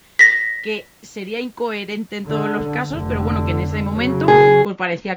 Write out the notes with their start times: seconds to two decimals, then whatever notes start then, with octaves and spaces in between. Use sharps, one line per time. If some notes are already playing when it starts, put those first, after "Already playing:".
0.19 A#6 B6
2.25 D3
2.91 F1 D3
3.91 C#3 F#3
4.28 G#4